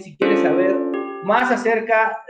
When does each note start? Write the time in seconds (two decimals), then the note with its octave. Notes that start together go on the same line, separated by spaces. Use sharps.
0.22 C#4 D4 F4 A4 C5 D5
0.94 G4